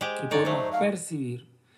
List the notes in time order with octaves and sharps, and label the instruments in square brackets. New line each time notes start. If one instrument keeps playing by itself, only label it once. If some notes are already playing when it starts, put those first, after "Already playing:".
[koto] G#3 G4 [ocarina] C5
[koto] D#4 C#5 D5 [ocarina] A4
[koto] F#3 A3 [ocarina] C5
[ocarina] F5